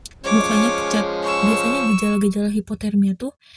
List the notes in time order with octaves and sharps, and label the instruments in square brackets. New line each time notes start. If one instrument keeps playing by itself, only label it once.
[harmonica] F3 G#3 C#4 [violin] C#5 D6
[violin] C#6 E6